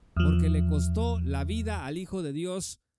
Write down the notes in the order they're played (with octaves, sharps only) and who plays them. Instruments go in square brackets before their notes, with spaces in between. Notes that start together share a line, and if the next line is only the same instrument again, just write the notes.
[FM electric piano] E2 F3